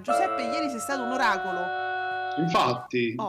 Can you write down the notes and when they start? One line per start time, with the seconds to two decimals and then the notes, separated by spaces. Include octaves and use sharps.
0.08 A2 D5 F5 E6
0.91 F#4